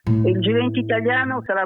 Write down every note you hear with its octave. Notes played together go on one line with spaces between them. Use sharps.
A2